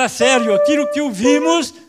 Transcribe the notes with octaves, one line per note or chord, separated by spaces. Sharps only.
D5
B4
B4